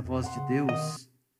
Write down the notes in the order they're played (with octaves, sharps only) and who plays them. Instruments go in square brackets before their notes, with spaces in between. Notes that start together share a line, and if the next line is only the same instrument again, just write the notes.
[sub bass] F2
[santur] F#5 C6
[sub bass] C#3
[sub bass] D#3 [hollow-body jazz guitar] D#5 [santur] D#6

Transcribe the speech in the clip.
voz de Deus,